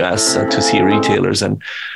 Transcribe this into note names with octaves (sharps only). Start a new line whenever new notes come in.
A2
C3
C#3
G#3 C4